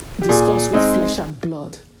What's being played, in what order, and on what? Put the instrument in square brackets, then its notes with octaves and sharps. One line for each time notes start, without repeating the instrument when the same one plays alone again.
[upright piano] G4
A#2 G#4
G#3 C4 D#4